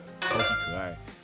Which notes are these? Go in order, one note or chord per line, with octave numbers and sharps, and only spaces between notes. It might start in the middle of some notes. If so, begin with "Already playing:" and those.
F#4
D5
F5